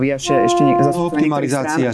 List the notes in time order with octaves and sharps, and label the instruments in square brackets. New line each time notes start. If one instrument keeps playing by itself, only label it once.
[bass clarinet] F4